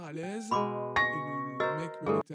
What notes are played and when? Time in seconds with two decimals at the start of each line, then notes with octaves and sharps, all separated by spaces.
0.23 G5
0.51 B2 G#3 B5 C6 D6
0.96 G#5 C#6 A#6
1.60 F#4 A#4 C5 D#5 E6
2.06 G2 E3 A3 G#4 A4